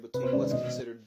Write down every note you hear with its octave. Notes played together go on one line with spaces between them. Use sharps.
C3 B4
C5
D#3 G#3 C#4 D5
D5
B2 D#5